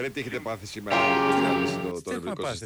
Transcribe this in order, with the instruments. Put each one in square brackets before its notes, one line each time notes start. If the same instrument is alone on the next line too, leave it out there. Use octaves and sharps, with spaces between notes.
[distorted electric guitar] F#2 G5 [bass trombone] C#3 [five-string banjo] C#4 F4 A#4 [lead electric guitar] G4